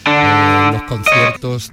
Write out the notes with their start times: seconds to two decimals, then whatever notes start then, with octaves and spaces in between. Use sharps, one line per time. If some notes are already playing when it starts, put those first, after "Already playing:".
0.07 D3 D4
1.08 C#5 D#5